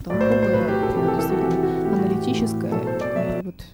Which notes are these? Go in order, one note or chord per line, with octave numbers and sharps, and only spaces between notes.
A2 F#3 D5
C5
C5
C5
A2 F#3 B4
G4
A4
C3 E3 G4
A4
A4
F#4
C3 E3 G4
F#4
A2 E3 G4
F#4
G4
A2 E3
B2 F#3 A4
C5
D5
B2 F#3 E5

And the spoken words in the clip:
толковое вот действительно аналитическое, и вот